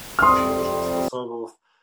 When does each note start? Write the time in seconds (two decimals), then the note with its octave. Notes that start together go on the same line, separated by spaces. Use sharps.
0.19 F6
0.22 F2 C3 G3 C4 C6 D#6